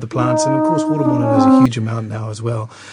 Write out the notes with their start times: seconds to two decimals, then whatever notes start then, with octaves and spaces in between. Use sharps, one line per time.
0.12 E4
0.18 D#4
0.85 D#4
0.96 D#4
1.05 D4
1.21 C#4
1.35 C4